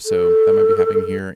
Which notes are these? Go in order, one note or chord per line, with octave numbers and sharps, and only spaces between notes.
A4